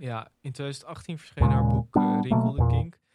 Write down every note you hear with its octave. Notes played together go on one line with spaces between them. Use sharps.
D#2 A#2 C#3 G#3
G3 B3 D4
B2 F#3 A3 A#3
E2 A#2